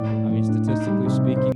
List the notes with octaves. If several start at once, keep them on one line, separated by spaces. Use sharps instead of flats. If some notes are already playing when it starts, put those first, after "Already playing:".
Already playing: A2 D5
A3
A2
D4
D#4
G3
C3
C4
C5